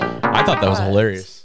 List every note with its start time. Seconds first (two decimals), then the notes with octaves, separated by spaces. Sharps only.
0.01 A#1 G4
0.23 A#2 C#3 A#3 B3
0.38 G#3 C#4 D#4 G4 G#4
0.53 D#4 G4
0.67 G2